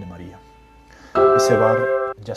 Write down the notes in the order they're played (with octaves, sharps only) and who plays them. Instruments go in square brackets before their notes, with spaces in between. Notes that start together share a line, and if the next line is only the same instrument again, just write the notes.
[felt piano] G4 E5 E6 [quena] C5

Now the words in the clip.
de María. Ese bar ya